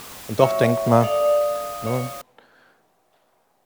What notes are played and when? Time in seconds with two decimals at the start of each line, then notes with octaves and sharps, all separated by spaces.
0.39 A#2 F#3 C#5 E5
1.00 A4 D5 F5 D#6
1.86 C#5